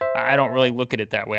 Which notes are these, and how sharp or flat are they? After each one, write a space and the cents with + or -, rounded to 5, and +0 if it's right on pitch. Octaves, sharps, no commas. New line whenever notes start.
C5 +0 E5 +0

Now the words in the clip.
I don't really look at it that way.